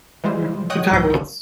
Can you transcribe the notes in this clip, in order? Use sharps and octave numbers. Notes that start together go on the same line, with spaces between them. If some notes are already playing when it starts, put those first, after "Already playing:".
E3 G3 G#3 F4 C5
C#5 D#5 F#5 G5 D#6 F#6
C2 G#2 G6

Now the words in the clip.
Pythagoras.